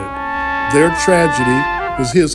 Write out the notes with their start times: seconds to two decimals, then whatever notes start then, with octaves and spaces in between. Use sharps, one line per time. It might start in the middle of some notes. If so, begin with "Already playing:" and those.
Already playing: C#4
0.16 A5
0.88 E4
0.98 D4
1.39 F4
1.79 G4 F5
1.87 F4
1.96 E4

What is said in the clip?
it. Their tragedy was his